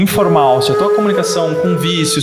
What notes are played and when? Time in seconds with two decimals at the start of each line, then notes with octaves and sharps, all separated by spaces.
0.11 G#4
1.13 B4
1.21 A4
1.27 G#4
1.40 B4
1.52 B4
1.65 A4
1.78 A4
1.94 A4